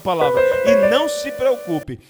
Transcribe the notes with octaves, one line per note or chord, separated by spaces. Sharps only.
B4
C5
C5
C#5
D5